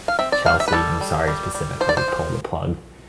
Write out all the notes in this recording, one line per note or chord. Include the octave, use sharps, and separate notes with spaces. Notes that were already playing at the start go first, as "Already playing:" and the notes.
F5
C4 E5
D5
G3 F5
E5
B4
G3 A4
G3
G3
G3
F3 C5
D5
C5
F3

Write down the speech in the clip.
Chelsea and Sarri specifically pull the plug